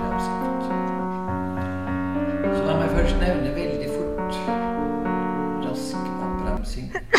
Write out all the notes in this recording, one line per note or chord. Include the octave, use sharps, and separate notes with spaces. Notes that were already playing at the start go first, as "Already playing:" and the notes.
Already playing: F#3 A#3
F#3
C4
F#3
F#3
F#2
F#2
F#2
D4
G3
F#2
G3
D4
A3
A3
F#3
A#3
D3
F#3
D3
C4
F#3
F#3